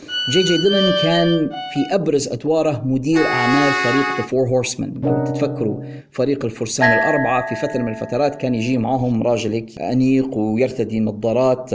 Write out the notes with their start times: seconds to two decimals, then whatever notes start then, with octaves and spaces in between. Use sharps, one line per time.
0.11 F#6
0.68 D5 G6
1.52 F#5
3.15 F#4 G#4
5.02 C3 C#4 D4 A#4 D#5 F#5
6.81 E5 A5 G#6 A#6 B6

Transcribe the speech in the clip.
جي جي ديلن كان في أبرز أدواره مدير أعمال فريق The Four Horsemen لو تتفكروا فريق الفرسان الأربعة في فترة من الفترات كان يجي معاهم راجل هيك أنيق ويرتدي نظارات